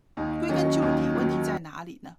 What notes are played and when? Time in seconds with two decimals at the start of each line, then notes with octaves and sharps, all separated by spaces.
0.17 D#2 D#4
0.49 D#3 F#3 C#4
0.82 D#2 D#4
1.15 D#3 F#3